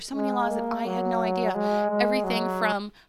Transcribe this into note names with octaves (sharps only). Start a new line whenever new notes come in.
G#3
A#3
F#3
G#3
G#3
F#3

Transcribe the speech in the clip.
so many laws that i had no idea. Everything from